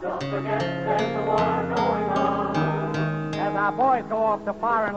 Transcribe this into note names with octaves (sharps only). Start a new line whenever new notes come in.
C#3
F3
A#3
F2
G#3
C#4
D#3
D#3
G#3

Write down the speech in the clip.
Don't forget there's a war going on. As our boys go off to foreign